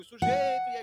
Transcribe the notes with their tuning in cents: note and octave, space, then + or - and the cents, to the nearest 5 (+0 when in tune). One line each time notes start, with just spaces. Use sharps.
F#5 +5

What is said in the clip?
o sujeito e a